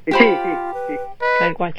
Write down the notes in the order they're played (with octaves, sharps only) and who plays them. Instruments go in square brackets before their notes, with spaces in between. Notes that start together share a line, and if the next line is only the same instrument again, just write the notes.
[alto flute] F4 [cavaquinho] G4 C5 B5
[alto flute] B4
[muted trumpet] B4 [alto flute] D#5